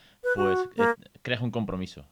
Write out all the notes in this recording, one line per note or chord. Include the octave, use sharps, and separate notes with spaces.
B4
F#4
A#3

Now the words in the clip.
pues eh, creas un compromiso.